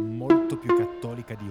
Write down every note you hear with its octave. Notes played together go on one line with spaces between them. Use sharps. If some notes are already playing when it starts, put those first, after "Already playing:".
Already playing: E4
E4
F4